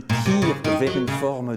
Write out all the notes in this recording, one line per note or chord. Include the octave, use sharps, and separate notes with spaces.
A#2
C3
C#3
D#3
F#3
C#3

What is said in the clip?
tire vers une forme